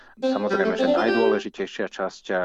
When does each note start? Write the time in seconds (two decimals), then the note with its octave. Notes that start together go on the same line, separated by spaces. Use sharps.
0.23 C4
0.50 G3
0.64 A3
0.79 C4
0.87 D4
0.97 F4
1.07 G4